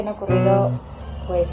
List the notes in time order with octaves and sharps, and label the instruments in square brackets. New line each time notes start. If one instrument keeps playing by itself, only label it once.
[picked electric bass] B2 [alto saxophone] F#3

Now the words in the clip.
han ocurrido pues